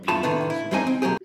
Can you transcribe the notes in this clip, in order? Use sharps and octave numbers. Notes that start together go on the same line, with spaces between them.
E2 F4 A5 B5
A2 D3 D#3 B3
E4
G2 G3 G#3 C4 D#4 G#5
C4
B2 F#3 A#3 G4 G#4